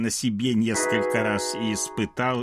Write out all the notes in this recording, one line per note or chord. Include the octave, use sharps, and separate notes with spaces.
D#4 F#4 G#4 B4 E5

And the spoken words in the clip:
на себе несколько раз испытал,